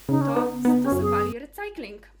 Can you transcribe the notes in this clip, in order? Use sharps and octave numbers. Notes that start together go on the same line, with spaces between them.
C#3 D#4
C#4
B3 D#4
B3 D#4
C#4
F#2
G#4